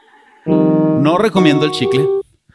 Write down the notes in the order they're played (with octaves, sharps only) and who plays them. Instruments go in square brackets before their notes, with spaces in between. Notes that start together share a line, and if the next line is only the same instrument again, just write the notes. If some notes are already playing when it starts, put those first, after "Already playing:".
[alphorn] D#3 [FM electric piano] F3 G3 C4
[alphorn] D#3 [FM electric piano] F#4 A#4 C#6
[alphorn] G4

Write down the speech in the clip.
No recomiendo el chicle.